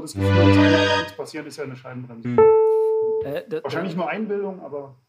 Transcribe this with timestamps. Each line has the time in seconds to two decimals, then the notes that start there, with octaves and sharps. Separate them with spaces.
0.13 G2 D4 B4
0.51 D#5 A#5 G6 G#6
2.38 A4